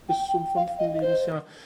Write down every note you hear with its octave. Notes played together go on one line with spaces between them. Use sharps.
G5
F5
D#5
C5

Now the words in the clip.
bis zum fünften Lebensjahr